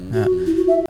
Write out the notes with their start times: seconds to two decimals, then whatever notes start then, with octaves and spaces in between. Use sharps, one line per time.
0.14 F#4
0.46 E4
0.57 F#4
0.68 E5